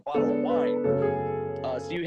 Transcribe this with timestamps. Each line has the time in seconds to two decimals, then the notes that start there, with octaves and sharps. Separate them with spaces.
0.15 D3 G#3 B3 D4 A4
0.49 B4
0.84 F#2 C#3 F#3 A3 C#4 A4
1.02 G#4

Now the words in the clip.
bottle of wine. Uh, so you